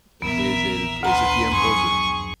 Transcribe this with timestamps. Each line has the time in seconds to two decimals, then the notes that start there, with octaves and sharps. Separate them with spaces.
0.22 A#1 E2 B3 A#4 E5
1.03 D2 B4 A#5 C6
1.52 F#2 F3 F#3 G#4 C6 C#6